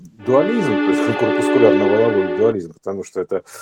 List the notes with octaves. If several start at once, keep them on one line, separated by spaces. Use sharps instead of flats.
D4 F#4 G#4